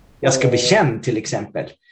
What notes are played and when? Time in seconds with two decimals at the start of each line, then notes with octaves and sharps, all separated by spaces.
0.23 F3
0.31 C3
0.40 B2
0.51 B2
0.62 B2